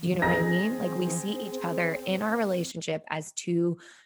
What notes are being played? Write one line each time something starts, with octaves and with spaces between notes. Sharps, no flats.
C4 D#4 G#4 A#5 A#6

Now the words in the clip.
Do you know what I mean? Like, we Mhm. see each other in our relationship as two